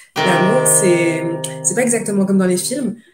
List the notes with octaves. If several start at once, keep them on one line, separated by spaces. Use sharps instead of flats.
C3 D#3 G4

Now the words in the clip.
l'amour, c'est c'est pas exactement comme dans les films,